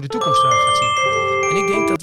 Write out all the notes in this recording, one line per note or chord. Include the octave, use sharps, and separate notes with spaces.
A4
C5 D6
G7
D5 C7
G7
E7
C5 C7
G4
A4 C7
C7
G4 D7
D7
E4 D7